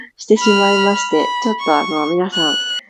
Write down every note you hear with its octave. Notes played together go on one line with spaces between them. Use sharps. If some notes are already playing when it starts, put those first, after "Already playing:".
B5 F6
B5
C#6
F#6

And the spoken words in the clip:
してしまいまして、ちょっとあの皆さん